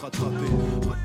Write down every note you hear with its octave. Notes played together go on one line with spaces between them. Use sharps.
B1 B2 G#3
C#2 B2 G3 B3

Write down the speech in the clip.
rattraper. Rate